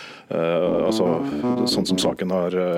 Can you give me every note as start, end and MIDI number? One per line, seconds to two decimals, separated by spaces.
0.65 0.81 29
0.87 1.00 45
1.06 1.17 47
1.19 1.30 49
1.31 1.42 38
1.43 1.54 47
1.56 1.66 47
1.70 1.81 31
1.88 1.99 42
2.02 2.10 35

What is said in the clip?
altså, sånn som saken har,